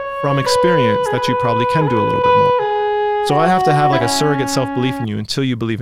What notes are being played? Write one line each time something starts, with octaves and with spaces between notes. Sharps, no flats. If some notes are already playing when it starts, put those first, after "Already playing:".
Already playing: C#5
B4
G#4
B4
G#4
B4
B4
G#4
F#4
E4
C#4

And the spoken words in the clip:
from experience that you probably can do a little bit more. So I have to have like a surrogate self belief in you until you believe